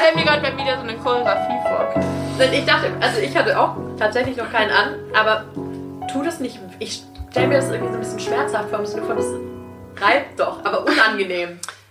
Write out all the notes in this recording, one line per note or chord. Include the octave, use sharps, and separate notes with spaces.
G#1 F#2 C#3 E3 B5
G#5
G#5
F#5
E5
F#5
G#5
E5
C#5
F#1 F#2 C#3 F#3 B3 E5
E4
F#4
F#1 F#2 C#3 F#3 B3 F#4
G#4
B4
F#2 C#3 F#3
F#5
B1 B2 F#3 E4
F#4
G#4
G#4
E4
F#4
G#4
F#2 F#3 B3 B4
E4
F#4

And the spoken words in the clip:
stelle mir gerade bei Mila so eine Choreografie vor. Ich dachte, also ich hatte auch tatsächlich noch keinen an, aber tu das nicht. Ich stelle mir das irgendwie so ein bisschen schmerzhaft vor, im Sinne von, das reibt doch, aber unangenehm.